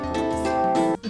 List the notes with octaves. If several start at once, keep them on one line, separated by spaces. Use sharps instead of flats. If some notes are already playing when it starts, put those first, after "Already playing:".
Already playing: C3 D4
E4 A4
A3
G4 C5
E3 E4 A4